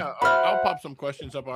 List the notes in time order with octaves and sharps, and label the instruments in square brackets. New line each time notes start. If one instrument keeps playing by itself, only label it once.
[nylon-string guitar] F#4 C5 E5 [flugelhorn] F#5 [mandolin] B5 F6